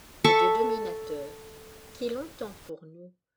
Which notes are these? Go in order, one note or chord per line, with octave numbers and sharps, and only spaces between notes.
A4 E5 A5 C#6